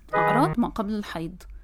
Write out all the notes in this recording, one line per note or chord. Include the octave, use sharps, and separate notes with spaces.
D#3 G#4 B4 D#5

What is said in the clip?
أعراض ما قبل الحيض.